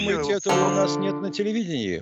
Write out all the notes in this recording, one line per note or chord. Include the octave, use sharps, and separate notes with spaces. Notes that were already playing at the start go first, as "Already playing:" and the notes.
D3 F3 A4 C5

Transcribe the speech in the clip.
думаете, этого у нас нет на телевидении?